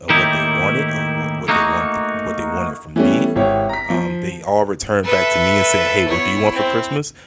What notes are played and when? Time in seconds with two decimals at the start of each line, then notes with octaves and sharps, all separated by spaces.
0.10 A2 D#3 A#3 D#4 E4 G4
1.48 A3 A#3 D#4 F#4
2.96 E3 G3 A3 B3 C#4
3.36 G#1 E4 G4 C#5
3.69 A#5 B6
3.90 F3
5.05 A4 B4 E5
6.08 B3 E4 C#5
6.53 C4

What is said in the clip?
of what they wanted or what, they want, what they wanted from me. Um, they all returned back to me and said, "Hey, what do you want for Christmas?"